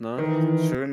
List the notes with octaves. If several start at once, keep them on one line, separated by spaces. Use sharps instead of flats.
D#3 E3